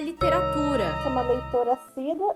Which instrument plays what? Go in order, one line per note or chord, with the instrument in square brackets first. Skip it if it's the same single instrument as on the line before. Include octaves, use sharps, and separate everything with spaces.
[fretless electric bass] C2 D#3 [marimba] C#5 [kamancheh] D#5 A#5 [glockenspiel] E6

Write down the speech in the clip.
literatura? Sou uma leitora assídua,